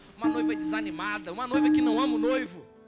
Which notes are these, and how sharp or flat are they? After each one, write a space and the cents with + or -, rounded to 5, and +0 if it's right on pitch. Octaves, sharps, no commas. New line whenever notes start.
D#4 -15
D#4 -35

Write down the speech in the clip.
uma noiva desanimada, uma noiva que não ama o noivo.